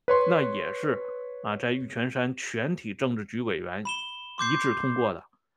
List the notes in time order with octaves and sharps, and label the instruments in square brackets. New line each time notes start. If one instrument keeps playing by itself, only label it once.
[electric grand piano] B4 C#5 C6
[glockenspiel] B5 E7 G7
C6 D6 G6 C7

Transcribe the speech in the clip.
那也是啊，在玉泉山全体政治局委员一致通过的。